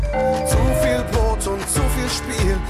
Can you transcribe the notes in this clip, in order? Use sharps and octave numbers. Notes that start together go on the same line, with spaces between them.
D5
D#2 D#3 A3 C5
D5
D#5